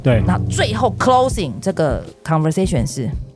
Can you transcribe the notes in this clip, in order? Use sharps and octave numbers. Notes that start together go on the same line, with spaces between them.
A#1 F#2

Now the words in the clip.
对，那最后 closing 这个 conversation 是，